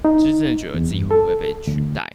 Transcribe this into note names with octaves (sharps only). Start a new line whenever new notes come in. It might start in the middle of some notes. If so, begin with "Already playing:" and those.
D#4
E2
G2
A4
D2